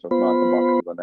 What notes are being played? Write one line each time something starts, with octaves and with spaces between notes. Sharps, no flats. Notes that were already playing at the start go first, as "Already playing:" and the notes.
B3 F4 C5 B5